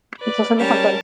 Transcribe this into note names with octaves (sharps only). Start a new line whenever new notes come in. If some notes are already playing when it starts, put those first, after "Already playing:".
B4 D5
G3 C#4 A#4 A5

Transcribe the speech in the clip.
esos son los factores